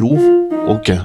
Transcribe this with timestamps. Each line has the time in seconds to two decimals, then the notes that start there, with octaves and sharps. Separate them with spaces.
0.16 F4
0.51 D#4